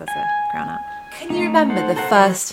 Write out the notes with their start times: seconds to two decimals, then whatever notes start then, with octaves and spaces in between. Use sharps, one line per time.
0.08 G#5
1.30 A3 D#4
1.70 A4 C5 F#5
1.96 A4 A#4 C5 F#5
2.12 F#3 C#5